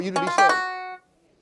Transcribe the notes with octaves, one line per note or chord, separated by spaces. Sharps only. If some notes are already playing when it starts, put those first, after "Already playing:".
C#4
F4
G4
F#4